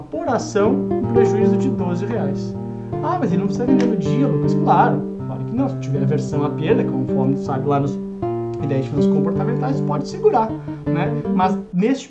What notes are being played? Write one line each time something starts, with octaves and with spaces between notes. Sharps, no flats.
D4
A#2
D#4
D#4
G3 F4
F4
A#2
G4
G3
A#2
G3
A#2
D3 F4
G3
G3 D#4
D3
G3 D#4
G3
C3
C3
G3
C3
G3 D#4
G3
A#2
G3
A#2 F4
A#2
G3
D3
G3
D3
D3 D#4
D#4
D3 D4
A#3
G3 A#3
G#3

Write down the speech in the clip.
por ação um prejuízo de 12 reais. Ah, mas ele não precisa vender no dia, Lucas. Claro, claro que não. Se tiver a versão a perda, conforme sabe lá nos ideias de finanças comportamentais, pode segurar. Né? Mas neste